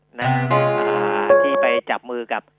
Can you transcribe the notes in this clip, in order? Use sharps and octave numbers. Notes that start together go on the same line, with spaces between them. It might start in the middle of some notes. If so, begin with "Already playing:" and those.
C3 B3
G#3 C#4 F4
C#5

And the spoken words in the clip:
นะอ่าที่ไปจับมือกับ